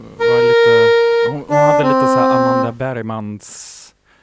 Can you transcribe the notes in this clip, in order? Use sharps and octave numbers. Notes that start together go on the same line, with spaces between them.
A#4
D4
C4